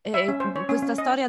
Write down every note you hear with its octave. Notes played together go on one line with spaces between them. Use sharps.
E5
C#4
C5
C#5
C#4
C#4
D#5